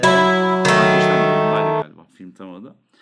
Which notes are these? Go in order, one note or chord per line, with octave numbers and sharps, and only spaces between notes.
F#3 E4
D#3 A3